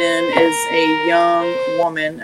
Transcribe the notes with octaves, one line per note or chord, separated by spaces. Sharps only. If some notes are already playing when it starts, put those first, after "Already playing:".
Already playing: C5
A#4
C5